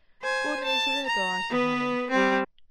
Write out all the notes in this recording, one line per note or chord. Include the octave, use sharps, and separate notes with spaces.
C5 G#5
A5
A#5
B3 B4
G3 C4